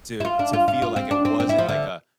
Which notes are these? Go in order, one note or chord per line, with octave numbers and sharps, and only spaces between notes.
E4
F4
D4
F4
F4
F4
C4
D4
C4
C4
E4
F3
D3